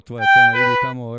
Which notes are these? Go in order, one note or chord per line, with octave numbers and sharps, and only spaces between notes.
G5
B4